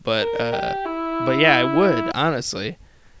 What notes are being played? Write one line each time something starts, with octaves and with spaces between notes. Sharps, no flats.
A#4
G4
E4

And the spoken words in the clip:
But, uh, but yeah, I would, honestly.